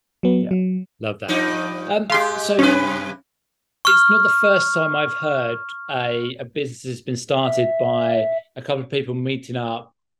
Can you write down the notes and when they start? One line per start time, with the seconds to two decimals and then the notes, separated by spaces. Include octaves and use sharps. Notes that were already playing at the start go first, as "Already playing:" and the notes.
0.23 F#3 B3
0.51 F#3
1.28 G2 F3 D#4
2.10 G#3 G4 F5 C6
2.59 F#2 C3 C#4 B4
3.85 C#6 F6
7.45 E5